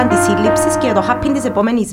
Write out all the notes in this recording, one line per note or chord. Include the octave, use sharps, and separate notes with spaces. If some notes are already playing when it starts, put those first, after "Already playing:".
Already playing: G2 D#4
F4
D#4